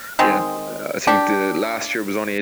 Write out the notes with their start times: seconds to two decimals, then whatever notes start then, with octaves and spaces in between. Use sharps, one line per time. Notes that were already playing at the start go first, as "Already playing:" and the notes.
0.19 D#3 G#3 C4
1.07 D4 G4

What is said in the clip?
yeah I think the last year was only a